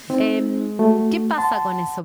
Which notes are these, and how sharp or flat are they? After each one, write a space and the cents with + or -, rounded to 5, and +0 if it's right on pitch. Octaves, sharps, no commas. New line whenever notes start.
C4 +0 D#4 +0
A3 +0 F#4 +0
F#5 +0 A5 -5 C6 -25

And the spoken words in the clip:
Em, ¿Qué pasa con eso?